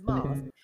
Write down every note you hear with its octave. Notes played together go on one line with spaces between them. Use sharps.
C3
C#3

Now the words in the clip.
mask